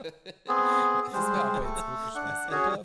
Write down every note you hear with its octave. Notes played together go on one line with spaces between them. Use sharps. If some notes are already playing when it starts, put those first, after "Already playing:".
B3 C4 G#4
G3 G#3 C5
A3 A4
D4 F#5
C#4 F#4 G#4 C#5